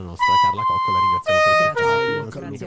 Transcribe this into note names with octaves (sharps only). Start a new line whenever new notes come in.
B5
C6
D#5
A#4